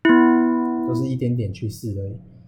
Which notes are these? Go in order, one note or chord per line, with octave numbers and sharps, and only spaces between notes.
B3 E4